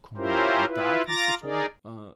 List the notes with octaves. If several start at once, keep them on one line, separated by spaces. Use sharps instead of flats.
C#4 E4 F4 G4 A#4 C5
E4 F4 B4
F4 A#5 D6 A6 A#6
D#4 G#4 A#4 D5